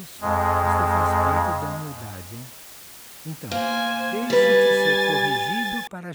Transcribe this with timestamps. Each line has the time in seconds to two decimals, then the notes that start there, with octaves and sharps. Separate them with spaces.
0.21 F2 G#3
3.51 A#3 C5 G#5
4.30 G3 B4 G#5 A6